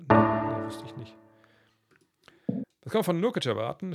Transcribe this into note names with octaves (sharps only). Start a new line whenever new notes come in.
A2 D4 A#5